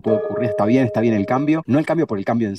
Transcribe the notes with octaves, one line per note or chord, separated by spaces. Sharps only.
G#4 A4 D#5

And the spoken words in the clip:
puede ocurrir, está bien, está bien el cambio, no el cambio por el cambio en